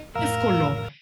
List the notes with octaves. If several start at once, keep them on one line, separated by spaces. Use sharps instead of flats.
F2 A2 A#4 F5 A#5 E6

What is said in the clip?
εύκολο